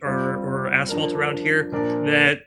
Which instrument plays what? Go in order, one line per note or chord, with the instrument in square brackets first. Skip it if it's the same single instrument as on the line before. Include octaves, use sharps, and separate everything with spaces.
[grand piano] G3 C4 F4
F3 D4 A#4
A#2 F3 D4 A#4 D5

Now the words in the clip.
or or asphalt around here that